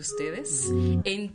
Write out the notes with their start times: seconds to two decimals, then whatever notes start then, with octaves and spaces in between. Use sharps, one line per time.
0.11 G#4
0.63 F#2 F3 B3 F#4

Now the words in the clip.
ustedes en